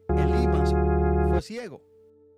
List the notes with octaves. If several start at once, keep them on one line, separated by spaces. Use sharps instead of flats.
D2 F#3 F4 G#4